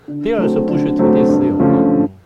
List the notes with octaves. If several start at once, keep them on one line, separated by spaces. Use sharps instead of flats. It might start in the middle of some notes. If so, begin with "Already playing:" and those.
D3
F#3 A3 C4
D3
F#3 A3 C4
G2
D3 F3 A3 C#4